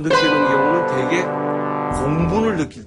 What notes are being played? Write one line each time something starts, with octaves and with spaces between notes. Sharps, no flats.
G2 B2 D3 B4 C5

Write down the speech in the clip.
느끼는 경우는 대개 공분을 느낄